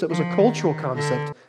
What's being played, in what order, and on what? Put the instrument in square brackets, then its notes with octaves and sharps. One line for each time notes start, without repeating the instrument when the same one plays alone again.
[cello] F3
D#3
D3